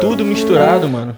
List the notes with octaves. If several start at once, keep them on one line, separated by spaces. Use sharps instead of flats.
C#4
A3
F#3 F5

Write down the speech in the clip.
Tudo misturado, mano.